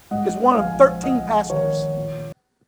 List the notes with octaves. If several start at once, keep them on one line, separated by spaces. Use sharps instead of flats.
G#2 D#5 F#5
A#1 F5 G#5
A#1 D#5 F#5
D#3 A#4 C#5
A#2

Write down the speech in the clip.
is one of 13 pastors